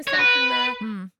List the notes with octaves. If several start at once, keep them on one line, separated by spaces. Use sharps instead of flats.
C#5
F#4
B4